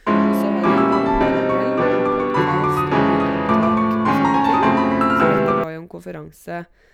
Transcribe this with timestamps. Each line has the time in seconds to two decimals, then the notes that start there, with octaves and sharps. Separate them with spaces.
0.07 G#2 F3 G#3 C#4 E4 C6
0.63 B2 G3 A#3 C#4 E4 D6
0.78 E6
0.92 B5
1.06 A5
1.20 B2 G3 C4 D#4
1.49 C#6
1.77 B2 G3 B3 D4 D6
2.05 D6
2.20 C#6
2.34 F2 D3 F#3 B5
2.49 C#6
2.64 D6
2.77 D#6
2.91 F2 C#3 E3 G#3 C#4 D#6
3.20 D#6
3.49 A2 F3 A3 D6
3.63 D6
3.77 C#6
4.05 G#2 D#3 G#3 C#4 C6
4.25 A#5
4.34 G#5
4.44 A5
4.53 D#6
4.62 F#2 C#3 F3 A3 C4 C6
4.77 B5
4.91 B5
5.01 E6
5.10 F6
5.20 C3 D#3 G#3 B3 E4 E6
5.48 D6